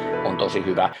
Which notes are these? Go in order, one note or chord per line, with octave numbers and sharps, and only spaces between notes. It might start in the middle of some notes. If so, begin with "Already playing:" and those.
Already playing: E2 B2 D4 E4 A4
B4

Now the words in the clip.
on tosi hyvä.